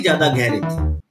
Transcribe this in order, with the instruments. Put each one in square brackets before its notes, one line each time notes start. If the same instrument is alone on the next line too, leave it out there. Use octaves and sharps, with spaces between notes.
[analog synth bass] F3
C#3
B2
D4
E3
D#2